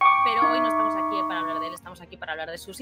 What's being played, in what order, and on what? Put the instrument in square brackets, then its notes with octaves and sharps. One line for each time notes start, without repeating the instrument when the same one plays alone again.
[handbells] G5 [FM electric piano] C#6 D6
[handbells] D#4 E5